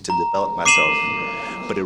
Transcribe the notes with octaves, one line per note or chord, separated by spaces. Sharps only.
A#5
D6 C7 D#7 E7 F#7